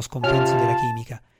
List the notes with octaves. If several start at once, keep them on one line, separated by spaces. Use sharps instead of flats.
C3 C#4 F4 A5 F6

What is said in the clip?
scompenso della chimica.